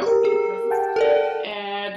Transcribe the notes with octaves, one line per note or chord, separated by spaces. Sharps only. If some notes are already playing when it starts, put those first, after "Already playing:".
G4 A#4
G#4
F#5 G5 A5
A4 A#4 D5